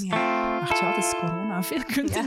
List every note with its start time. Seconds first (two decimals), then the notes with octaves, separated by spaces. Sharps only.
0.13 A3 C4 F4
0.70 E4 A4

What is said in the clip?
Ja. Ik dacht, ja, het is corona, veel kunt je Ja.